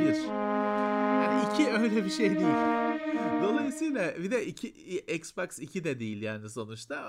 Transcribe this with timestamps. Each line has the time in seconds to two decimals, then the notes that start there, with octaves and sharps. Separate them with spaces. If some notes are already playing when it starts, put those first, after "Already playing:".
Already playing: D#4
0.27 G#3 C4
1.72 D#4
2.43 A#3
3.15 A#3